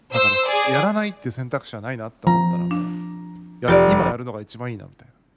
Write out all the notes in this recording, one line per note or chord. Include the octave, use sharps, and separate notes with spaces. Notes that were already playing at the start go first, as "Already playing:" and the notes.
C5 E6
G#4 D5
F3 A#5
D4
F1 F4 G4 D5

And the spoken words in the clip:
だからやらないっていう選択肢はないなって思ったらもうや今やるのが一番いいなみたいな、